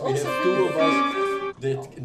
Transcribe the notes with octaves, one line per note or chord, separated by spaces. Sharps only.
C5 D5
C#4 D6
G4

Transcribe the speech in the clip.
we have two of us that